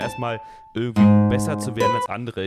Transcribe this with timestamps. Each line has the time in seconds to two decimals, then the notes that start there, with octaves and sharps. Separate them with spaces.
0.01 A5
0.96 G#2
1.80 B4